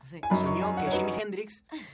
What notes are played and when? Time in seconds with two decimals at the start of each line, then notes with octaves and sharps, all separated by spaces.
0.23 G#5
0.30 F#2 F#3 D#4 B5
0.46 C#6
0.62 G#5
0.77 F#5
0.87 C#5
0.92 F#3 D#4 B4